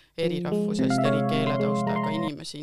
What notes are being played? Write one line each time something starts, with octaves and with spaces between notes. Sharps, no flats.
F3
G#3
C3
F5
E5
G#3 C#5
C3
C6
G#3
G#3 A#5
C6
A#5